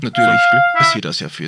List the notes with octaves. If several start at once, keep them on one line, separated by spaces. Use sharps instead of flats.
F5
E4